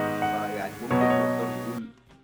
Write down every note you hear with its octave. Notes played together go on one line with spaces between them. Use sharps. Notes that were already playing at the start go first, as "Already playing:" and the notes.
Already playing: G#2 D#3 B3 D#5 F#5
F#5
B2 F#3 B3 C#5
D#5
C#5